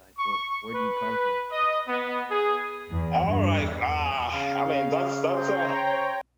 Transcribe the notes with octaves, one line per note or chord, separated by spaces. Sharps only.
C#6
B4
D#5
B3
G#4
E2
G2
E2
C#3 F5
C5 C#5 G5 A#5 C6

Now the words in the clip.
Like, well, where do you come from? All right. Uh, I mean, that's that's a